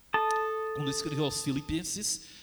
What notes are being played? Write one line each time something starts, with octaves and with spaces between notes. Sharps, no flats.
A4 A5 D#6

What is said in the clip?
Quando escreveu aos Filipenses,